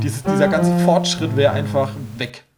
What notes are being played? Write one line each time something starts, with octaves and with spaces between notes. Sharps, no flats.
G3
F3
A2
G#2